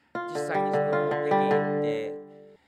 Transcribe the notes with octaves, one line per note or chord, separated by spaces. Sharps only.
F4
D3
G3
D3
F4
D3
G3
D3